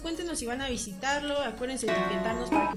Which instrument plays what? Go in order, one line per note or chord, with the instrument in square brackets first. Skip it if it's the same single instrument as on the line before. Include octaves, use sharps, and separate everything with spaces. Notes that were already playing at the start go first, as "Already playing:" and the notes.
[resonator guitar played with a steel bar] F3 F#4 E5
[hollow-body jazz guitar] D#4 E4 G#5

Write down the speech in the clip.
cuéntenos si van a visitarlo. Acuérdense etiquetarnos para que